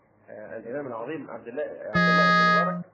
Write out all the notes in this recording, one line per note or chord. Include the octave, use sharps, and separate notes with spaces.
F3 G#4 D#5